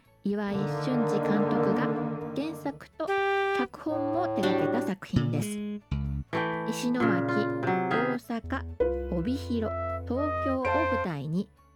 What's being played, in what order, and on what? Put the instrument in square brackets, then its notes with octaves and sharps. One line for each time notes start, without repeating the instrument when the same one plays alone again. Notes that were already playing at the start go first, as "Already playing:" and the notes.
[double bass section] D3 D#3 A#3
[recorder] G4
[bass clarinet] A2
[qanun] G3 D4 F#4
[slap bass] A#2
G#3
C#2
[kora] E3 A3 G5
A#2 C#3
F4
C3 F#3
D#3 G#4 E5 F5
[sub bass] E2
[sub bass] C2 [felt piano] F4 B4
[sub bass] F2
[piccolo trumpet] E5
D#5
[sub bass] F2 [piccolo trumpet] C5 [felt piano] F5 A5 D7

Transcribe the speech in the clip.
岩井俊二監督が原作と脚本も手掛けた作品です石巻大阪帯広東京を舞台に